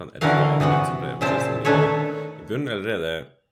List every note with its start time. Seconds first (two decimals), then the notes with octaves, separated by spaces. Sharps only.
0.21 D3 E3 E4 F#4 A#4 F5
0.60 C3 E3 B3 F#4
1.21 A#2 C#3 E4 C5 G5 A5
1.65 D#3 A3 D4 A4 B4 C#5